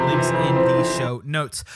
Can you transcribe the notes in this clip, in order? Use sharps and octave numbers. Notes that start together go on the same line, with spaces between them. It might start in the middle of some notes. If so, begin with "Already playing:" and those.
Already playing: F2 C3
E3
F2
C4
E3